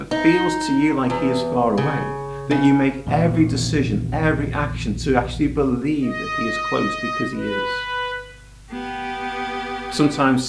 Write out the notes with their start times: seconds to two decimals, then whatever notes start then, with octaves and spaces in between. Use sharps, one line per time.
0.11 D#4
1.10 E2
1.78 C#3
2.51 C#3
3.07 A#1 E2 A#2 D#3
6.04 D#5
7.35 B4
8.72 B3 G4